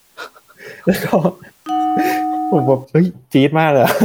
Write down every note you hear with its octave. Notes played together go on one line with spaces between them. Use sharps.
D#4 F#5